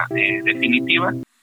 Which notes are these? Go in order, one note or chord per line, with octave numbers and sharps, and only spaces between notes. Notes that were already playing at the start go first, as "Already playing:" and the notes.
Already playing: B2
C3 E4 G4
C4
B2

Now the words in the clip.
eh, definitiva.